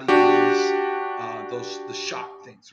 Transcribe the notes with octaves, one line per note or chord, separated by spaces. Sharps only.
D4 F#4 G4